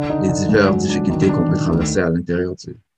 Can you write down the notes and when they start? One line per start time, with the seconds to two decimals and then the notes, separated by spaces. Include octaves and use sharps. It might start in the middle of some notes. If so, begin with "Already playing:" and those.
Already playing: D3
0.10 D#4
0.29 D3
0.49 G#2
0.69 F#3
0.89 D4
1.10 D#3
1.29 D4
1.49 D#3
1.69 D2